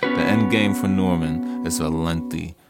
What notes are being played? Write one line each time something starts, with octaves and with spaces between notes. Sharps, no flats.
B3 C#4 F#4 B4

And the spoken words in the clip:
The end game for Norman is a lengthy